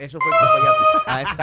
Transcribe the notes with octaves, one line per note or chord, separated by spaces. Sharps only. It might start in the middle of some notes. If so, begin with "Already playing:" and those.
C6
E5
D#5